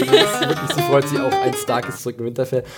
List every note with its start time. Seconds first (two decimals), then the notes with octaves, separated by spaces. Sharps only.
0.08 C4
0.21 G#3
0.33 B3
0.56 F2
0.78 F4
1.02 D3
1.16 C#4
1.32 G4
1.53 G#4
1.68 C4
1.82 F#2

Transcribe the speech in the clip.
wirklich, sie freut sich auch, ein starkes zurück im Winterfell.